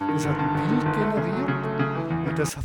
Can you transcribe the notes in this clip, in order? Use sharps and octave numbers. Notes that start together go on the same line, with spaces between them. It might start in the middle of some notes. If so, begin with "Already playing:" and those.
Already playing: G2
D#3
G1
G2
G1
D#3
G1
A3
C#3
F#3
C#3
A3
C#3
E3
E2
C#3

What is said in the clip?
Das hat ein Bild generiert und das